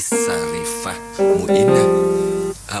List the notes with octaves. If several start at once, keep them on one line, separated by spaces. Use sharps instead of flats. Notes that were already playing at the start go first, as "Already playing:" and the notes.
A#3
G3
G#3
G3
F3